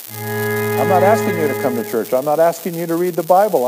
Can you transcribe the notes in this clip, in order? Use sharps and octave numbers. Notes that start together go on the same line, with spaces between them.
A2 G#4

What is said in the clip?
I'm not asking you to come to church. I'm not asking you to read the Bible.